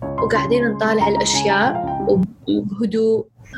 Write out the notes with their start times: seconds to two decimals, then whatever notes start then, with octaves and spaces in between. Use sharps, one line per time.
0.02 C#2 C#5
0.18 C#2 C6
0.35 C#3 C6
0.51 C#3
0.68 G#3
0.84 G#3
1.00 C#2 A#5
1.17 G#3 A#5
1.33 C#3 G#5
1.49 G#3 A#5
1.62 G5
1.67 F3
1.75 F5
1.83 C#2 G5
2.00 G3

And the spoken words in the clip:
وقاعدين نطالع الأشياء وبهدوء.